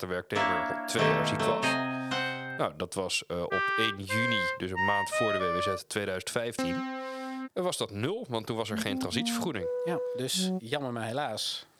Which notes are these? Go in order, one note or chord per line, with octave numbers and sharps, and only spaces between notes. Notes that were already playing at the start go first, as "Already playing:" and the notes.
A#3 D4 E4 C#5 E5
B2 D#3 A3 A#3 G4 A4
F#3 A3
C3 D#5 G#5 A#5
C4 C5 F#5
G4
C5
A#5
D#5
D5
C4
A3
C4
A#3
B4
F#3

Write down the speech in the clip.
de werknemer twee jaar ziek was. Nou, dat was eh, op 1 juni, dus een maand voor de WWZ 2015. En was dat nul, want toen was er geen transitievergoeding. ja, dus jammer maar helaas.